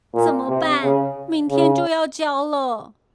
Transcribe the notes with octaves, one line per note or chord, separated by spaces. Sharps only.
A#2
C3
C#3
C#3